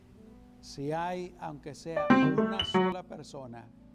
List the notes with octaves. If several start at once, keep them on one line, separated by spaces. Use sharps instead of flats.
D5
C4
D#3
A3
F#7
F#3